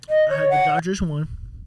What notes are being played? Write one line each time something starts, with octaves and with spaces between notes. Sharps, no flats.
D#5
C#5
F#5